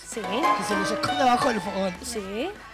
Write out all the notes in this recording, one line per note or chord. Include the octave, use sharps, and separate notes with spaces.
B2
F3 D#5 G#5 C6
D#4 D5
F#5
A5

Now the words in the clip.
Sí. Que se los esconde abajo del fogón. Sí,